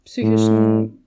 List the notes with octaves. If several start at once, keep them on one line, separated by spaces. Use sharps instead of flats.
A2